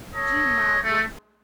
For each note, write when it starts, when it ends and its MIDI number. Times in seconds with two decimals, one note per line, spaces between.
0.14 0.78 69
0.14 0.78 73
0.14 0.78 75
0.83 1.03 57